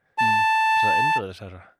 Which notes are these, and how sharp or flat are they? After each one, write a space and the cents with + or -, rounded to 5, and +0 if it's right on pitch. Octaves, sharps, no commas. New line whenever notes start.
A5 +5